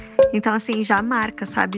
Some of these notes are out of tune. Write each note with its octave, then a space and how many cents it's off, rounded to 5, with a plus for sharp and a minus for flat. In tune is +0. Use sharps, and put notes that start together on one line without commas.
C5 +45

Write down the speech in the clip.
Então, assim, já marca, sabe?